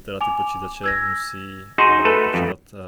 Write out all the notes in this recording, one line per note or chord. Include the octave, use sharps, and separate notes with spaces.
G#5 D6 F7
E6 G#6 A#6
D#4 F#4 G#4 C6 D#7
A3 A4 B4
F2